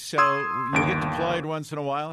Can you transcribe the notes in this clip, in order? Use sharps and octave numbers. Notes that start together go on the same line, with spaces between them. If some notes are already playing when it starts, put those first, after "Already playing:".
C6 D#6 E6 G#6
G1 D#2 D7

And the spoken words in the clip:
So, you get deployed once in a while.